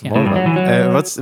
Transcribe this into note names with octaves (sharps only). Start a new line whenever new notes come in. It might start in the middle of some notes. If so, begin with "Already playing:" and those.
A2
G2
F#3
E3
F#3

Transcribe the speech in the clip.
Ja. Mooi man. Ja. Eh, wat,